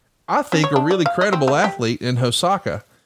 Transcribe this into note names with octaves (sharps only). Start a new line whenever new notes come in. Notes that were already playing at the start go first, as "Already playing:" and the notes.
C#4
C#5
D4
D5
F5
D#5
C4
A3
G4